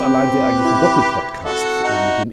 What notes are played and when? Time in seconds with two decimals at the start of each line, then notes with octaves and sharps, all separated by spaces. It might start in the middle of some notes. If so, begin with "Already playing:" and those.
Already playing: C4 G4 B4
0.24 C4
0.65 E4
1.43 F#4 A4
1.84 D#4 F#4